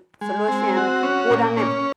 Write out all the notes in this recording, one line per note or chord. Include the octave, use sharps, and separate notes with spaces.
G#3
C4
F#4
C#4
A#2
C#4